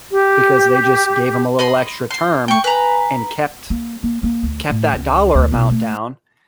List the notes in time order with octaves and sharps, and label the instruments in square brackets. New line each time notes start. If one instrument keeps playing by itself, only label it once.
[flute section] G4
[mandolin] D#5 B5 C6
C6
[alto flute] A3 [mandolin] G5 C#6
[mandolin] B4 A#5 [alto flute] G#5
[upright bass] A#3
A#3
A#3
D2
A2
C#2
D2
B1
A3